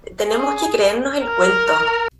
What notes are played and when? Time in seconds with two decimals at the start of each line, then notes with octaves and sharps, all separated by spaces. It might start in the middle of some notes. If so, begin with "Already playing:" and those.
0.27 G#4
1.23 A#4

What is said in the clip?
tenemos que creernos el cuento,